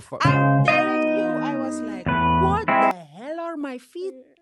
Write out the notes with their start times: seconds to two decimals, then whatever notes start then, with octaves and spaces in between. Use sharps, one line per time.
0.25 C#3 G#3 C5
0.68 B3 D#4 D#5
2.06 E2 A2 B4
2.68 G#3 C4 E4